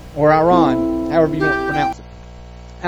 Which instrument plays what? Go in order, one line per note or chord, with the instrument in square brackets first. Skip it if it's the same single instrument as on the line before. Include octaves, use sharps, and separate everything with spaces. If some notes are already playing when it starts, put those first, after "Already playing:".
[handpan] A4
C4 E4
[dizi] G4
G5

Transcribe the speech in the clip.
or Iran, however you want to pronounce it.